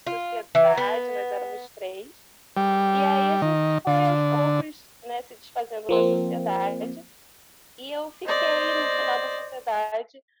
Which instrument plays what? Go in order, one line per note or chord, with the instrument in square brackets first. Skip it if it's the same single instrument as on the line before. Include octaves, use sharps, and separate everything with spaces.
[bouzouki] F4
E3
B3
[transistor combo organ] G3
D#3
D3
[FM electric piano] F3 A#3 C4
[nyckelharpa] C5 D5 [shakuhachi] D#5